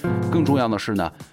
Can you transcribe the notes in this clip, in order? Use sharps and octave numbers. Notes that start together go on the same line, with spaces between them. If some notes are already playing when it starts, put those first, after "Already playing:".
G#2 B2 F3